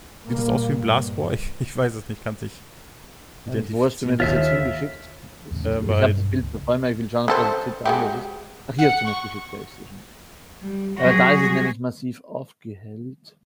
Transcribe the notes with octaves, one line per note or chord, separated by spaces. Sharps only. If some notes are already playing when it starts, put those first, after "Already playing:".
A#2 G3 A#3
G2
D#2 F4 E5 E6
E2 A2 C#3
F2 F3 D4
B1 G2
C#2
D3 A4 C5
G#3 F#4 G4
F#5
C#6
G3
F#3 F#4 G#4
G3